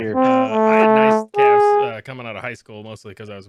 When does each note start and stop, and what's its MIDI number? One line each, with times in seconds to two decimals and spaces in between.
0.15 0.45 60
0.51 1.20 57
1.36 1.87 68